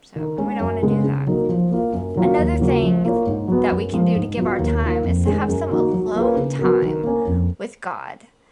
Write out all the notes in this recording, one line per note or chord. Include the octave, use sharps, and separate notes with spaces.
D#3
G#3 C#4
F#2
C#3 G#3 B3
C#3
F#3 A#3 D#4 A#4
F3
A#3 F4
F#2
D#3 F#3 A#3 F4
D#2
C#3 F#3 A#3 F4
F3
A#3 F4 A#4 C#5
G#2
F#3 B3
F#2
F3 G#3
G#2
F#3 B3 F4
D#2
D#3 A#3 F4
F2
D#3 G#3 C#4 G#4
F#2
D#3 A#3 D#4 F#4
F#3
A#3 F4 G#4 B4
C#3
F#3 B3 F#4 A#4
D#3
A#3 C#4
F2